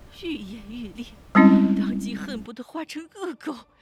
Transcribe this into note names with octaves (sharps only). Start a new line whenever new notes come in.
G3 G#3 C4 C#4 E4